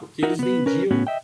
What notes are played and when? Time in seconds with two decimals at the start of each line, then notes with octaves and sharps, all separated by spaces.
0.23 D#4 E4 F#4 A#4
0.39 B3 B4
0.66 C#4 A#4 B4
0.91 A2 B3 C#4 F#4
1.07 D#5 E5 G5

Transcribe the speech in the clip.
porque eles vendiam